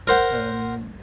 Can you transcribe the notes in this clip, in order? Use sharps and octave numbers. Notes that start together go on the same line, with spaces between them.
A#4 C5 F#5